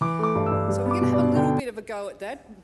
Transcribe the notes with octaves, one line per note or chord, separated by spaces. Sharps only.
E3 D6
A3 D6
G2
E6
G2
G3
B3
D6
B2
D5
B2
D3 G5